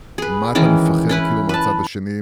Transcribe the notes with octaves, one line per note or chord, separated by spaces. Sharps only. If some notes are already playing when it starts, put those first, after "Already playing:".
G#4 B4
D#3 E3 G#3 C#4
C#4 E4 B4
B4 A5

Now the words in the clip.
מה אתה מפחד כאילו מהצד השני,